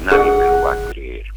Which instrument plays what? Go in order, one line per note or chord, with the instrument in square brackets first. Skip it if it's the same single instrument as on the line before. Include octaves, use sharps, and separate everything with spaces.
[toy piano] G#4 [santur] F#5